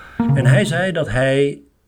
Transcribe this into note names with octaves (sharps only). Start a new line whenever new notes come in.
A#3
C#3
C3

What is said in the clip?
En hij zei dat hij,